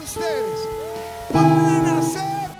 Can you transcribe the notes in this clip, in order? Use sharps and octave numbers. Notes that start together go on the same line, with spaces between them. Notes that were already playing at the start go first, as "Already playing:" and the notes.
A4
C3 D#3 E4 G5 G#5